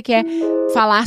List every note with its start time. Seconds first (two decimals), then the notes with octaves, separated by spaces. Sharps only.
0.16 E4
0.41 G#4 C5 D#5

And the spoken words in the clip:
quer falar